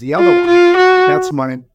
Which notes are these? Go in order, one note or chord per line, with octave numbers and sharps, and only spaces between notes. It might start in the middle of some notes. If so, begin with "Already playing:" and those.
F4
F4
F#4